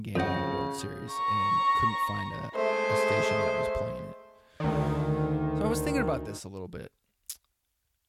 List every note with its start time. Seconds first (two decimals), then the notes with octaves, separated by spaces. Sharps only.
0.16 F2 C#3 F#5 D#6 G6 A#6
1.11 A#5 C#6
2.55 G#3 A3 C5
4.60 D2 D#3